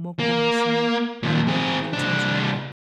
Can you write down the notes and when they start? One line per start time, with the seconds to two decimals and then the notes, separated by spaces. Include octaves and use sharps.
0.19 A#3
1.23 D#2 A#2
1.48 C4 G#4
1.93 C2 D4